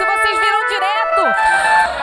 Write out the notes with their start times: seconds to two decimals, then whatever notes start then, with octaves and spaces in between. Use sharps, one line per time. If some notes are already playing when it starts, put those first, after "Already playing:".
Already playing: A4
0.61 B4
0.78 D5
0.95 E5
1.11 E5
1.24 G5
1.37 A5
1.50 G5
1.64 A5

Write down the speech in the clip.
E vocês virão direto.